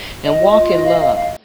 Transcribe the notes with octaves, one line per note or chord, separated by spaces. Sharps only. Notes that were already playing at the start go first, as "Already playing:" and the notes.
D#5
F4
F4
D#5
F5
F5
F5